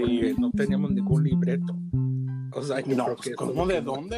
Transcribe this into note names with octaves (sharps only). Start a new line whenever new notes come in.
B3
C4
B3
G#3
G3
G3
D#3
F3
C3